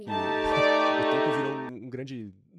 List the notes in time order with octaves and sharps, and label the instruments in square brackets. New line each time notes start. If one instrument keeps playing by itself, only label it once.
[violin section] A3 D#4 G4 A5
D5